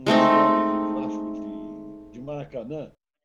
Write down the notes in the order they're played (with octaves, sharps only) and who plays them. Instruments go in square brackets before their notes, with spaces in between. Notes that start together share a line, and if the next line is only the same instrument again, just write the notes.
[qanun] G#3 A3 C4 D#4